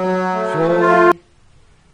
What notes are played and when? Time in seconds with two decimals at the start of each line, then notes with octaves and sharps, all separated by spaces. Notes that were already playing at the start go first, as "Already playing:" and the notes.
Already playing: F#3
0.34 A3
0.80 F4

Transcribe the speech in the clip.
좋은